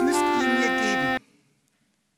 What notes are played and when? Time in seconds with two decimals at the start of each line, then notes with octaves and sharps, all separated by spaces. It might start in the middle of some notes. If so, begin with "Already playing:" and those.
Already playing: F4 G4
0.13 D4
0.41 C4